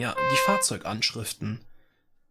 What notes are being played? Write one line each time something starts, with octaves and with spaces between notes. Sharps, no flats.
C5